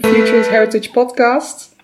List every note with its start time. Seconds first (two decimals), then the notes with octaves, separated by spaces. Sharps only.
0.04 A3 B4